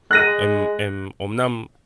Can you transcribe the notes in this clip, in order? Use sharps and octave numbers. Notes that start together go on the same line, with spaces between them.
G#3 F#6 A#6 D#7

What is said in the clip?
הם, הם אומנם,